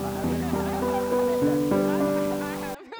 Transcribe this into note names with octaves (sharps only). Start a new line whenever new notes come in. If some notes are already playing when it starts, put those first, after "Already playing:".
Already playing: E2 C3 G3
E2
G3
B3
B3
D3
G3
D4